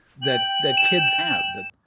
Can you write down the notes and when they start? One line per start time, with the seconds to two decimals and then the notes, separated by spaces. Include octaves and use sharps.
0.23 G5 F#7
0.77 E7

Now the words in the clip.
that that kids have that